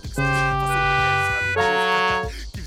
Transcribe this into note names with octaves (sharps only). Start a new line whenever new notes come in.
C#3 G4 C5
B4
F#3 A4 C#5 F5 A#5